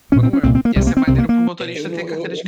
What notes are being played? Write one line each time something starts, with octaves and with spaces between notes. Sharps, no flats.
C2 A#2 C#4
C4
C#4
C2 A#2 C4
C4
A#3
C2 C3 G3
A#3
C4
C2 C3 C4
A#3
A#3